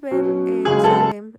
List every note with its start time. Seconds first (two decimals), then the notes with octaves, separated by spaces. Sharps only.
0.11 B2 F#3 C#4
0.65 F#2 C#3 G#3 G#4
0.84 A4